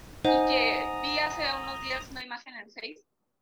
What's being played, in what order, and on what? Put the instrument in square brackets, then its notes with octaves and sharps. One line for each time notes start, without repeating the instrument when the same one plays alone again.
[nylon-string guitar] D#4 [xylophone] C5 [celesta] F#5 G#5 [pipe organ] A#5 D#6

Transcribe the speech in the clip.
y que vi hace unos días una imagen en Face